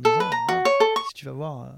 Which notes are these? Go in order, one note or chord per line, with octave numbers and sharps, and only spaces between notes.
A4
B4
A#5
F#4
C#5
A4
C#6